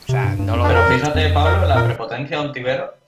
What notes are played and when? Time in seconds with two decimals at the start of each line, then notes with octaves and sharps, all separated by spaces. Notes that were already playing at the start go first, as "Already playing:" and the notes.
0.09 C3
0.24 G2
0.39 G2
0.54 F2
0.63 D4
0.74 A#4
1.15 F2
1.45 A#4
1.74 A#2 A#4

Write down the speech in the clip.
O sea, no lo Pero fíjate, Pablo, la prepotencia de Ontivero